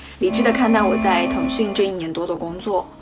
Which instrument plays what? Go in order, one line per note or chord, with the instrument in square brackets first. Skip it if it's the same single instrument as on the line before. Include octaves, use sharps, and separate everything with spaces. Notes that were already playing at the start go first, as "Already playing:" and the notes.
[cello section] A3 C4 D5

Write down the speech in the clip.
理智的看待我在腾讯这一年多的工作。